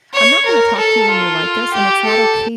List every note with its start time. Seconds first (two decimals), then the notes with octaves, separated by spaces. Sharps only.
0.14 C#5
0.45 A#4
0.77 A4
1.09 F4
1.73 G4
2.05 A4